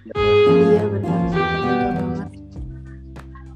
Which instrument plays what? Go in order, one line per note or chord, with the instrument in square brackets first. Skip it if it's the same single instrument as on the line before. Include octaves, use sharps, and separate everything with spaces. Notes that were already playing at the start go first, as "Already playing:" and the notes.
[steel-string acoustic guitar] G#2 [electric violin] G#4
[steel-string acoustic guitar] F3 A#3 C#4 F4
G#2
F3 A#3 C#4 F4
[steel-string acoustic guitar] E2 [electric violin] G4
[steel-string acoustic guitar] B2 G3 B3
E2